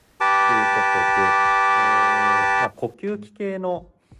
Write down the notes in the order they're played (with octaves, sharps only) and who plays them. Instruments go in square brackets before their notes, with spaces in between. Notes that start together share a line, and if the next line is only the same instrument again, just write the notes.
[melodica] G4 B4 A5 D6